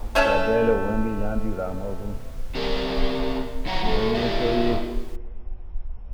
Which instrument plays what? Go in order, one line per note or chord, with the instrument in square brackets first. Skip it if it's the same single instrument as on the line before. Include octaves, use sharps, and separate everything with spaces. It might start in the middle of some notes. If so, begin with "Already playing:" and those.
[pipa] A3 C#4 E5 A5
[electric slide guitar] C4 G4 A#4 D5
F#2 E4 C#5 F#5 A#5
G#3 F#4 A4
E4 G4 D5 D#5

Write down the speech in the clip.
ကြတဲလို့ဝင်ပြီးရမ်းပြတာမဟုတ်ဘူးမင်းရေးဆိုရေး